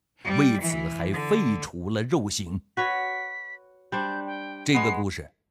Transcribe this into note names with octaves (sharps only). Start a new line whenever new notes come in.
G3
E3
D3
F#4 B4 C#5 B6
G3 D4 C5 G6
G5
G#3 B3 C7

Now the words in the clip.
为此还废除了肉刑。这个故事